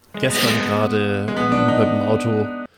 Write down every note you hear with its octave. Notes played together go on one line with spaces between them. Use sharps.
G#3
B3
G#3
B3
G#3
B3
D4
D#4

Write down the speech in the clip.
gestern gerade mit dem Auto